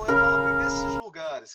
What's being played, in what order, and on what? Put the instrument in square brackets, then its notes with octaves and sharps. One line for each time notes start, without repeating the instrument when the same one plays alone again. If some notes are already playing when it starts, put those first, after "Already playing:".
[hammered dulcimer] C#3 A#4 F5 B5